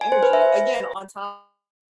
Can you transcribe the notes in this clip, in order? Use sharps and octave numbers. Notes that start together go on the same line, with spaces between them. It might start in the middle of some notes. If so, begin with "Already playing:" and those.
G#5
C5
B4
E5